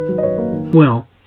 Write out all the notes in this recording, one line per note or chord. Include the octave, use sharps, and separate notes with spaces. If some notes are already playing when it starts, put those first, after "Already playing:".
Already playing: D#3 B4
F#3
D#5
F#2 C#5
A#3
D#3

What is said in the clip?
well,